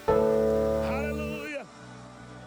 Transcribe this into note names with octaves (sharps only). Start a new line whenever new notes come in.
D2 A2 A4 B4